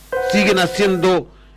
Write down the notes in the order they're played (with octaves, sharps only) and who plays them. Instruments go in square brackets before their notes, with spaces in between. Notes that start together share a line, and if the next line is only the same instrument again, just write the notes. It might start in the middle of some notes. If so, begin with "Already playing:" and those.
[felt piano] B4 F#5 [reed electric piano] C5 G6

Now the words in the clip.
siguen haciendo